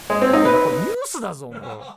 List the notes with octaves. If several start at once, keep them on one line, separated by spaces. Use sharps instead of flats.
G#3
C4
D#4
B4